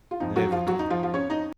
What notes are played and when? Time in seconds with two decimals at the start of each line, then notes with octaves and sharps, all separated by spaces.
0.11 F4
0.20 F2 F3 D#4
0.36 F#3 F#4
0.51 F3 F4
0.67 F#3 F#4
0.79 D#4
0.90 F3 F4
1.03 F3 F4
1.14 C#4 C#5
1.30 D#4 D#5